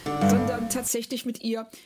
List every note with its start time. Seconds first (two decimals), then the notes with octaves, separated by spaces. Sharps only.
0.06 D3
0.21 G2